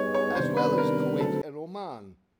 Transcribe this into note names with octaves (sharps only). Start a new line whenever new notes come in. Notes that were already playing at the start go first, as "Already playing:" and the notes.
Already playing: G3 B3 D#4 G#4 C#5
C#5
C3 D#3 G3 B3 D4 C5
B4
A#4
D3 F#3 A3 C4 A4